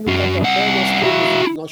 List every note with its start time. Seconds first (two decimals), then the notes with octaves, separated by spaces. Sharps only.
0.07 F#2
0.44 C2 F#5
1.04 E4 F#4